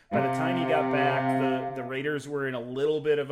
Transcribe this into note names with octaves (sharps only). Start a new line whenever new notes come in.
C3 F5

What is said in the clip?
By the time he got back, the the Raiders were in a little bit of